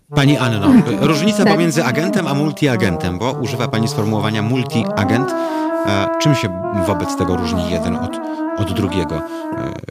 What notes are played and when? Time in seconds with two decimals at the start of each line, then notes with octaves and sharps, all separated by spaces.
0.11 D3
0.25 C3
0.38 C3
0.52 C#3
0.71 D3
0.91 G3
1.11 G#3
1.71 A#3
1.91 A3
2.10 G#3
2.22 F#3
2.31 G3
2.70 F#3
2.91 D#3
3.31 D3
3.43 C#3
3.52 C3
3.57 C#3
3.71 C#3
3.90 D3
4.10 C#3
4.30 C#3
4.50 C#3
4.70 D#3
4.82 G3
4.90 G#3
5.03 C4
5.17 F#4
5.29 E4
5.50 D#4
5.70 E4
6.62 F4
6.76 E4
6.89 D4
7.03 C#4
7.16 C#4
7.29 B3
7.42 A#3
7.56 G#3
7.69 A3
7.82 A#3
7.96 B3
8.10 E4
8.23 D#4
8.36 D#4
8.48 E4
8.69 A#3
8.89 D4
9.09 E4
9.29 E4
9.42 D#4
9.55 E4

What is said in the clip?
Pani Anno, różnica tak. pomiędzy agentem a multiagentem, bo używa Pani sformułowania multiagent. Czym się wobec tego różni jeden od, od drugiego? E,